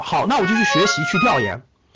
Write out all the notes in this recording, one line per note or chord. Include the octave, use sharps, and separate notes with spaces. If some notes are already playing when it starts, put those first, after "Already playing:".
F#4
G#5
C#5
F5
D#6
A#5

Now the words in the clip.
好，那我就去学习，去调研，